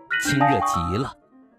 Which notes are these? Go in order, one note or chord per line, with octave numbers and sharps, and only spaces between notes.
F6 F#6 A#6 B6 D#7 F#7
D4 G6 C7
D5 F5 G#5 A5 D#6 A#6
G5 G#5 C#6 D#6
D#6 E6